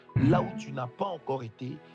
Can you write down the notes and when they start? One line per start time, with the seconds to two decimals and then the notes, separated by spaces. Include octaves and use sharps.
0.16 B2
0.21 A#3
0.27 C#3
0.33 A3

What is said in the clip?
là où tu n'as pas encore été